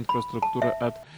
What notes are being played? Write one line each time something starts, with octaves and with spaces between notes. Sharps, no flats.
B5
A5
E5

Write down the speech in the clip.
инфраструктуру от